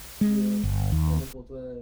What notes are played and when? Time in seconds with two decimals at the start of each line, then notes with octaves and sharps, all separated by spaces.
0.21 G#3
0.63 G1
0.92 D#2